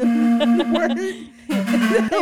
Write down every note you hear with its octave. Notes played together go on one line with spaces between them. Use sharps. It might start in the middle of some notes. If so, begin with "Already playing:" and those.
Already playing: A#3
G3
A#3
A3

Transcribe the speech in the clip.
of the word. They